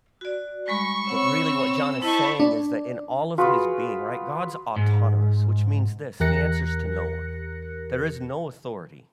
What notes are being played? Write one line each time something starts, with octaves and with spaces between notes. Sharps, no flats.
F#4 D5
G3 G#3 B5 C#6
C4 C#5 F#5 B5 E6
E4 C5 D#5 A5 B5 C#6
D4
F4 F#4 G#4 B4
G#2
E2 G4 A#4 F#6 A#6 C#7